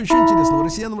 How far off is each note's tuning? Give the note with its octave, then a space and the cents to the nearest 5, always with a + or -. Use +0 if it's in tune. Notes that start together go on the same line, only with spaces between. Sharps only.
E4 -15 E5 +15 B5 +0